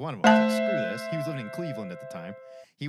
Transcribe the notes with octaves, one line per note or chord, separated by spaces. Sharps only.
A3 C5 E5 A5 F#6